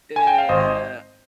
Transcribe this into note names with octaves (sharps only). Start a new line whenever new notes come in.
G#5
G5
F5
G#1 C5 D#5